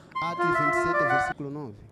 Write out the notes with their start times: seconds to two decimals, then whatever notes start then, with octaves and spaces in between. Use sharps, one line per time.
0.15 C6
0.39 F4
0.54 E5
0.75 F4
0.93 D5
1.10 F#5